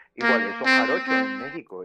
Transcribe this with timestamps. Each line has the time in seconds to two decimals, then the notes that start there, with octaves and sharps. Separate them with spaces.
0.22 A#3
0.66 C4
1.08 C4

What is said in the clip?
Igual el son jarocho en México.